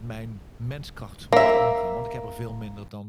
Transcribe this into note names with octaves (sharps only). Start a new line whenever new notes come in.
A#3 E5